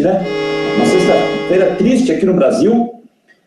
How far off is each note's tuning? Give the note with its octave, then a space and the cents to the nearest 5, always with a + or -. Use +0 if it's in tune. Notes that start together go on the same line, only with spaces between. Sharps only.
D#3 +0 C#4 +0 G#4 +0